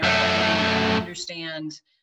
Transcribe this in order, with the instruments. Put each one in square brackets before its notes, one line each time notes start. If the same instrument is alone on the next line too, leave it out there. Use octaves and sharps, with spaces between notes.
[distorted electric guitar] F#2 A3